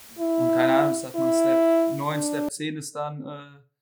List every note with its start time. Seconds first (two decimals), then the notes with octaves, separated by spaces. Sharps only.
0.19 E4
1.15 E4
2.12 D4